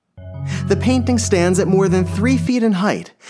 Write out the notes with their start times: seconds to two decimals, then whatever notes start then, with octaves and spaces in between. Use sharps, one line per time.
0.17 F#2
0.34 C#3
0.52 F#3
0.69 F#2
0.86 F#2
1.04 F#2
1.21 F#2
1.38 F#2
1.55 E3
1.72 E3
1.89 F#2
2.07 E3
2.24 E3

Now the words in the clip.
The painting stands at more than three feet in height